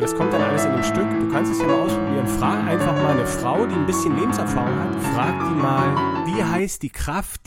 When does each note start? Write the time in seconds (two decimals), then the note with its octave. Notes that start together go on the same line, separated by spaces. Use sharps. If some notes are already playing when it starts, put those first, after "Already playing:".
0.01 E3 A4
0.20 G#2 B4
0.33 C#5
0.39 G#2 D5
0.57 E3 E5
0.76 A2 E5
0.95 A2
1.14 E3
1.32 A2
1.50 A2
1.60 B4
1.69 E3 C#5
1.88 G#2
2.07 G#2
2.25 E3
2.44 G#2
2.62 G#2
2.71 D5
2.80 D3 C#5
2.96 F#2 C#5
3.09 D5
3.18 F#2
3.37 E3
3.55 F#2
3.73 F#2
3.92 E3 C#6
4.10 G#2
4.19 C#6
4.29 G#2
4.48 C#3
4.66 F#2
4.86 E3
5.04 C#3 A5
5.22 F#2 G#5
5.40 E3 D6
5.59 D3 C#6
5.77 F#2 C#6
5.97 F#2 B5
6.14 E3 A5
6.33 A2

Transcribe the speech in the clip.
das kommt dann alles in dem Stück, du kannst es ja mal ausprobieren, frag einfach mal eine Frau, die ein bisschen Lebenserfahrung hat, frag die mal, wie heißt die Kraft,